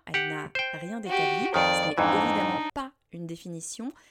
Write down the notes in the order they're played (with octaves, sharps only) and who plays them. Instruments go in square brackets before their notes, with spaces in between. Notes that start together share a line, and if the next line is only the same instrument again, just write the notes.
[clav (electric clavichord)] G4 F#5
C5 G5
[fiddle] F#4 G4
[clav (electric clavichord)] F2 D#3 [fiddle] D5
[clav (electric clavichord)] F2 G#2 E3 [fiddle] D4 D#4